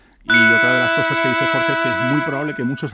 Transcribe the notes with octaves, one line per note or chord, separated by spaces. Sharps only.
E4 F#6 C#7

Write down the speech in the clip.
Y otra de las cosas que dice Jorge es que es muy probable que muchos